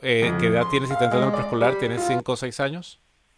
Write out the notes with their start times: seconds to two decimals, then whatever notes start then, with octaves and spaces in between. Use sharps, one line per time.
0.22 F2
0.61 C6
0.91 F5
1.11 G#3
1.34 D5
1.61 G3
1.97 F4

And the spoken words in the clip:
Eh, ¿Qué edad tienes si te entrando al preescolar? ¿Tienes cinco o seis años?